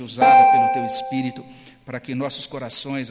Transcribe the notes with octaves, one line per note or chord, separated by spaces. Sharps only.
C5 G5